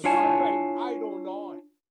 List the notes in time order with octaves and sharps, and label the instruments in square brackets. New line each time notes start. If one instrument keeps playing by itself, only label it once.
[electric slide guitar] D4 E4 F4 C#5 G#5 A5